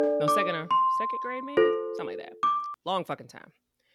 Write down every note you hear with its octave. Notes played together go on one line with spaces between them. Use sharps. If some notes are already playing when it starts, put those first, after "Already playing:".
Already playing: D4 A4 D5
D6
C6
F4 A4 C5
D6